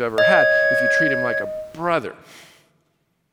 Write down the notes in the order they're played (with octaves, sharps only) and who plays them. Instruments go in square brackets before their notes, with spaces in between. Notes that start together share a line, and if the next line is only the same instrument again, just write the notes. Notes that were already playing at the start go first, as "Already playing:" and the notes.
[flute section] C#5 G#6 [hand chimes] D#5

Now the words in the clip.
ever had if you treat him like a brother